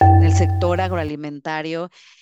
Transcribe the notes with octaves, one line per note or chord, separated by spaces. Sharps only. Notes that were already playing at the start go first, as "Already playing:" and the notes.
F#2